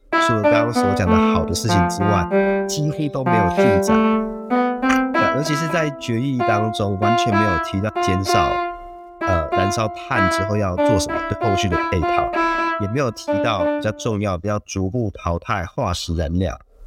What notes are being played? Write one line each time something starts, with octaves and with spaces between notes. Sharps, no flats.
E4
D4
B3
A3
F3
F3
G3
F3
G3
A3
B3
C4
E4
E4
F4
F4
E4
F4
F4
E4
F4
E4
D4
E4
F4
E4
F4
E4
D4
D4